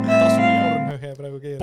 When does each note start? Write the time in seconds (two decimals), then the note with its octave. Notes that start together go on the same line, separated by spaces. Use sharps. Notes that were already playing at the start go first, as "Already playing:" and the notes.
Already playing: A2 G3 C4
0.08 E5
0.39 F5